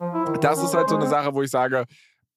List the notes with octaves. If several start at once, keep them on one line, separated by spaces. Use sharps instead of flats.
F3
E4
D#3
D#3
C#4
C5
G#3
C4